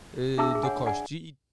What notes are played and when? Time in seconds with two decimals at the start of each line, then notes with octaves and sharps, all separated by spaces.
0.38 D4 G#4 E5 A5 D6 E6
0.51 G#4 E5
0.63 C#5 F#5 G#5
0.86 D5 F#5 G#5